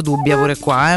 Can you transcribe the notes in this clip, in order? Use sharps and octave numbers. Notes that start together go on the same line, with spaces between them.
G#5
A5
F#5
G#4